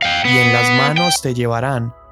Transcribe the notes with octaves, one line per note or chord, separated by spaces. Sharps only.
F5 G5
B3
G5